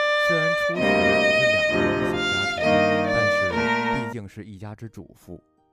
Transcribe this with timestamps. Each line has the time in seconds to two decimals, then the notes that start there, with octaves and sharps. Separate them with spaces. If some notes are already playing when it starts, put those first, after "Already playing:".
Already playing: D5
0.77 D2 C3 G3 A#3 D#5
1.69 D2 C3 F3
2.15 F5
2.61 G2 D#3 A#3 D#5
3.08 D5
3.53 A#2 A3 A#4